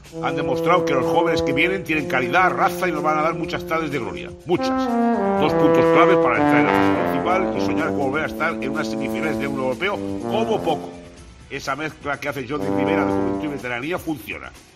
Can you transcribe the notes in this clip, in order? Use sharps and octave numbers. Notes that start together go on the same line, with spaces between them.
E3
F3
C4
A#3
G3
E3
D3
G2
F2
A2
G2
G2
A2
G2
A#2
F2
G2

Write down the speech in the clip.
Han demostrado que los jóvenes que vienen tienen calidad, raza y nos van a dar muchas tardes de gloria. Muchas. Dos puntos claves para entrar en la fase principal y soñar con volver a estar en unas semifinales de un europeo como poco. Esa mezcla que hace Jordi Rivera de juventud y veteranía funciona.